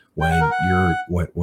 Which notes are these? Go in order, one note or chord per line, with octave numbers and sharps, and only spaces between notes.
G5
F#5
A#4
F#5